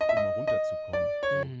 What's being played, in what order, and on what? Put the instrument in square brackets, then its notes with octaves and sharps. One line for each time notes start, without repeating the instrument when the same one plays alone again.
[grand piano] D#5
E5
D#5
D#5
D5
C#5